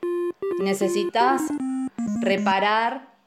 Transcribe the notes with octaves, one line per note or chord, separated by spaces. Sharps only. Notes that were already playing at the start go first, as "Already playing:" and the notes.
F4
G4
F4
G4
F4
G4
F4
D#4
D4
C4
A#3
G#3
A#3
G#3